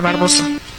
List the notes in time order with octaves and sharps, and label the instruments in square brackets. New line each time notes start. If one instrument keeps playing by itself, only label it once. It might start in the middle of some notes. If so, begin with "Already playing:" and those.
[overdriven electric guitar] D4